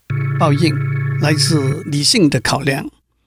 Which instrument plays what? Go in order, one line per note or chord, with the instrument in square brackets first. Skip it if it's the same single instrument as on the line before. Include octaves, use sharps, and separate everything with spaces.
[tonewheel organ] A2 C#3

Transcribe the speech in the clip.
报应来自理性的考量。